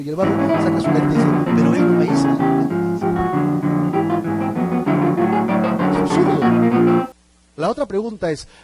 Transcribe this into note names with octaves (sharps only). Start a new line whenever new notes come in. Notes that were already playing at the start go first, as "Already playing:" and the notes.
G#2 E3 C4
C#4
E4
G#2 E3 D#4
F2 D3 F#3 E4
C4
F2 D3 F#3 A#3
B3
A#2 F3 C4
C#4
C#4
A#2 F3 D4
D#4
E2 C#3 E3 A4
G#4
E2 C#3 E3 G4
G#2 F3
G#2 F3 G4
F#4
F2 D3 F#3
F2 D3 F#3
G#2 E3 G4
F4
G#2 E3
C4
F2 D3 F#3 B3
B3
F2 D3 F#3 E4
F4
A2 F#3 F4
G#4
A2 F#3 D5
C5
F#2 D3 F#3 C5
A#4
F#2 D3 F#3 A4
G4
A#2 F3 F#4
D#4
A#3
A#2 F3 B3
C4